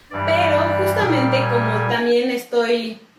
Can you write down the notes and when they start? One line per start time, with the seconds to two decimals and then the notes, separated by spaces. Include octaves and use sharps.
0.11 G2 E3 G3 D5
0.99 A#2 G3 G5
1.43 G#5